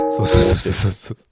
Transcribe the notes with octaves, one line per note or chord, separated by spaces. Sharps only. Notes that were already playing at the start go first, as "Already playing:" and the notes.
Already playing: D#4 A#4 C#5 G#5
F4 A#4 C#5